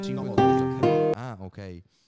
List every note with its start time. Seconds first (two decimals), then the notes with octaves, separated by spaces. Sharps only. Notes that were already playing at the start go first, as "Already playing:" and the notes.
Already playing: G3
0.38 C3 G4
0.83 D#3 G3 F4